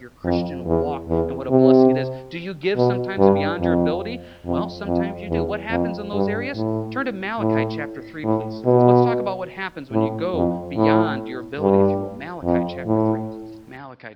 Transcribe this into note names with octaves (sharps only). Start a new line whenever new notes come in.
F2
E2
E2
C3
B2
G2
F2
F2
F2
E2
F2
G2
A2
A2
A2
B2
A2
F2
A2
G2
F2
A2